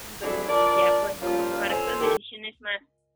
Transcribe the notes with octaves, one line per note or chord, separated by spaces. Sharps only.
F#3 A3 C4 D4 E4 G#4
F3 D4 A#4 D5
F3 G3 A#3 C#4 F4
F2 C#4 A4 C5
D#3 A3 E4 G4 A4 A#4